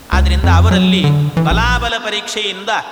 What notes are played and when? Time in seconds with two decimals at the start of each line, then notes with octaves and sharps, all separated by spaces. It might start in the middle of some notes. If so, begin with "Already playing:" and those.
0.13 C#2
0.44 F2
0.71 F#3
1.04 D3
1.37 E3
1.51 A#1